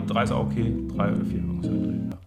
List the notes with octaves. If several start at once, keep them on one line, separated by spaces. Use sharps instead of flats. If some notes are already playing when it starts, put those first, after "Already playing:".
Already playing: G#2 E3 G#3 B3
D2 C#3 E3 G#3
C2 A#2 F#3 B3 E4
A#2 F3 G#3 C4
D2 D3 F3
A#2 F#3 A3 C4 D#4